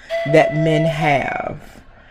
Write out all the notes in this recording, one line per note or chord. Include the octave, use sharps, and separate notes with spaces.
E5
F#5